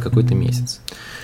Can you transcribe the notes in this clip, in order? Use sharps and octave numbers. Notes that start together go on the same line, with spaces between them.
B2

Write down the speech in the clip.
какой-то месяц.